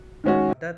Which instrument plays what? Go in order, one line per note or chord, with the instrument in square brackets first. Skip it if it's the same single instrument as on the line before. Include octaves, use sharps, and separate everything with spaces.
[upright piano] D#3 G#3 C#4 F#4